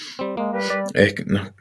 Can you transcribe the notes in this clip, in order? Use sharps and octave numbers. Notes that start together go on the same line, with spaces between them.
G3 C4
G#3 A#3
G3 G4 A#4 B4
G3 D5